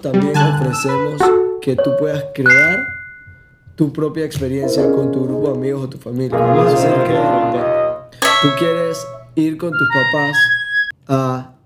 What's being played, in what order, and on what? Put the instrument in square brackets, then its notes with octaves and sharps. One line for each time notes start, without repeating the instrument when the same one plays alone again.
[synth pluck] G3
[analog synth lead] D3 [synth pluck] G#5 A5 F#6
[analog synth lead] E6
B4
[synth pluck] F#4 A4
[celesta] C#5
F#6 C7
[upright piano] E4 A#4 C5
C#4 F4 G#4 A#4 D5 D#5
D#4 G#4
[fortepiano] B1 A#3 [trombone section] D#3 F4 [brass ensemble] G#4
[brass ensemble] D#4 E4 C5
D2 C#3 D4
D#2 D#5
[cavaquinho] C#5 E5
[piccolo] F6
A#5
A#5
G#6
G#6